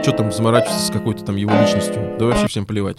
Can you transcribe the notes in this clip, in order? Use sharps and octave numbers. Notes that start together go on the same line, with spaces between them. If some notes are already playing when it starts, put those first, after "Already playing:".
Already playing: E3 A3 C4 D#4
E5
F3 G#3
F3 G#3 B3 D4
G#3